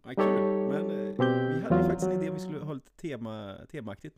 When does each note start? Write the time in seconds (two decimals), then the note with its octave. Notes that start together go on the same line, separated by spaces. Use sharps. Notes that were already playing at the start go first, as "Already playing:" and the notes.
0.17 G3 D#4 G4 A4 C#5
1.19 B2 C4 G4 G6
1.70 E2 F#3 F4
2.03 F#3